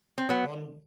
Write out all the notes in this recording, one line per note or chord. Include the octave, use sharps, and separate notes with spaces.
C4
F#3 B3